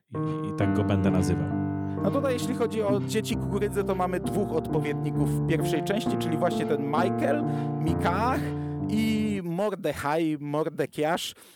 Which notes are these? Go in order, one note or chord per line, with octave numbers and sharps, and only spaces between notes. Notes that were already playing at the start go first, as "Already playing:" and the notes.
D#3
G2
D3
G2
D#3
G2
C3
C2
G3
A#2
D3
D2
F3
A#2
A3
A#2
D3
F2
D3
G2